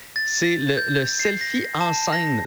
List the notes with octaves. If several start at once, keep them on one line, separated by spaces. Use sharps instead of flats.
A6
G6
C7
A#6
A5
A#6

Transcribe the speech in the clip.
c'est le, le selfie en scène.